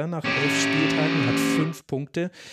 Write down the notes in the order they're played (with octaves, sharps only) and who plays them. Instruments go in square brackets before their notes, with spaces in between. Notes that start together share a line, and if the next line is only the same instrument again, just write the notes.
[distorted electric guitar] C#4 G4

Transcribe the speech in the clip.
nach elf Spieltagen, hat fünf Punkte,